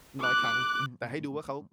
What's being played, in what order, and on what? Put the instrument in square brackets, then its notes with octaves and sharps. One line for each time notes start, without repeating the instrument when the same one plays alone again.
[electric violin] D6 F#6